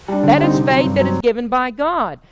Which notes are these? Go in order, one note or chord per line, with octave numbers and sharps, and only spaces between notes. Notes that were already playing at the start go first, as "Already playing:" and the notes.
G3 D4
D3
G3 C4 D#4
C3
F#3 C4
G2
F#3 C4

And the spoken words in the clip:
That is faith that is given by God.